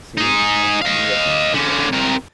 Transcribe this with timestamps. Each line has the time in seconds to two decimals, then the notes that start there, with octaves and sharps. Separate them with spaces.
0.17 D#4 G#4
0.82 D#5 F5
1.54 D3 C#4
1.92 C3 A#4